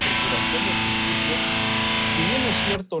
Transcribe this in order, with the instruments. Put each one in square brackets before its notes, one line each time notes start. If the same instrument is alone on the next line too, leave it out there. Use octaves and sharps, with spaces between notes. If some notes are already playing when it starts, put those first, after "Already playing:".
[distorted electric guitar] E2 A2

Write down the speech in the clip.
Procuración de Justicia, si bien es cierto,